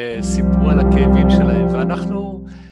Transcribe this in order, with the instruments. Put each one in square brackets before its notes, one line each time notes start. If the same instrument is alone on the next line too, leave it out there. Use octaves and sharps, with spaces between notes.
[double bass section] C2 F3 G3